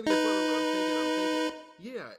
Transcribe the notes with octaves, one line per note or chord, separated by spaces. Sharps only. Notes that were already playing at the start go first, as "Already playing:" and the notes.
D#4 B4